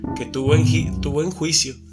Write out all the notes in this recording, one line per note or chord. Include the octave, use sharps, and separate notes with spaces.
C#4 D4
G#2 B2 D#3 B3
C2 F#2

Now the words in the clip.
que tu buen, juicio